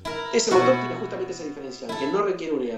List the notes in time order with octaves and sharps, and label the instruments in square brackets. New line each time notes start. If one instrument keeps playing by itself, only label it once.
[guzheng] E4 A#4
[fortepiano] B2 F#4 C#6 [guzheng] E4
[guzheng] E4 A4